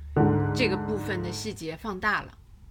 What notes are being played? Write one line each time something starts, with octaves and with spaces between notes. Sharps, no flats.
G#2 D3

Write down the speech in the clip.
这个部分的细节放大了，